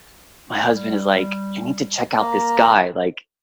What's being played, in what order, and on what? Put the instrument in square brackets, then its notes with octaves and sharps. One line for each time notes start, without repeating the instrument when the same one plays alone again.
[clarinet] G3
[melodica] A#3 [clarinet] A#5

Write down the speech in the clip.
my husband is like you need to check out this guy like